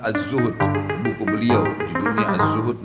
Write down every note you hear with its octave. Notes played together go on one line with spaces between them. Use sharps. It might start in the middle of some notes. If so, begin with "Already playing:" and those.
D4
D#4
G2 D3 G4
G#4
G#4
G4
D#4
G#2 D#3 G#4
G4
G#4
C4
A#3
G#3
G3
G#2 D#3 G#3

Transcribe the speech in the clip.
Az-Zuhud buku beliau judulnya Az-Zuhud